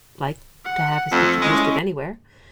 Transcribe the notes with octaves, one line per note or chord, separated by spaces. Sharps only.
F#5
F2 A3 A4
G#3 C#4 E4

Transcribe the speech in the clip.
like to have his picture posted anywhere.